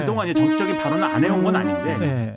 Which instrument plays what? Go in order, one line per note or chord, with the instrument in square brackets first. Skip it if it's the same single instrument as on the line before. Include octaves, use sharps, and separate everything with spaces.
[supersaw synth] D#4
F#3
D4